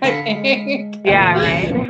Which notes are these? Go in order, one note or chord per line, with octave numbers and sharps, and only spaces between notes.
D3 A4 F5 B5 B6 C#7
G#3
D2 A#2 E3 A3
G1 C2 F#2 E3 F#3 C#7
F#2 A#2 F3 A#3 B3